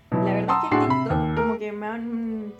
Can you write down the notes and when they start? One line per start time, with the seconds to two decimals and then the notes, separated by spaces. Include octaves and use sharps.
0.12 B2 F#3 E4
0.48 F#5 A5 A#5 C6 D#6 E6
0.71 A2 D4 F#4 G#4 C6 C7
0.87 C3 B5
1.10 D#2
1.37 A#4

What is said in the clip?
La verdad es que en TikTok como que me han...